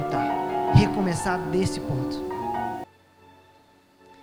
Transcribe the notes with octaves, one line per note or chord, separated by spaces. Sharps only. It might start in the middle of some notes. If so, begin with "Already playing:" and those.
Already playing: D3 F#3 D4 D5 F5
D4 F5 G#5
F#3 F#5 A#5
F#3 F5 G#5
D3 F#5 A#5
D3
D4
F#3
D2
D4
D2
D4
F#3
A#5
A#2
G#5
A#2 F#5 A#5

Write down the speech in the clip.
recomeçar desse ponto.